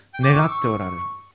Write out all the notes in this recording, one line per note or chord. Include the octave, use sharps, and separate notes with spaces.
G5
D6
C#6
E6
C#6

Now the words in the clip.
願っておられる。